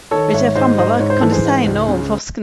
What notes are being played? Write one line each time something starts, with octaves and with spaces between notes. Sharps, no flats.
D#3 A4 C#5
G#2 C#5 E5
G#2 C5 D#5
G#2 C5 D#5
G#2 C#5
C5
E3 A4
G#4 C5
G#2
C#2
C#3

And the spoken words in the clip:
Vet ikke fremover, Kan du si noe om,